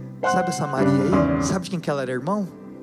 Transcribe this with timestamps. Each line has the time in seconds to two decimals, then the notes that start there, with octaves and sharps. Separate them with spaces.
0.23 C5 F#5 C6 F#6
0.77 G2 C#3 G3 D4
1.12 G#1 E2 C#3 C#4 D5 C6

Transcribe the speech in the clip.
sabe essa Maria aí? Sabe de quem que ela era irmão?